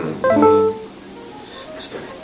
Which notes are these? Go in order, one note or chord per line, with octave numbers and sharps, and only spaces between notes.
C5
E5
D4
A4